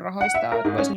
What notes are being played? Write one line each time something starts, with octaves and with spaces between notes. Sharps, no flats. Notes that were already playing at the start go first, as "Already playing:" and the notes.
F#5
E5
A#4
G#2
C#4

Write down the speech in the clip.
rahoista ole, että voisin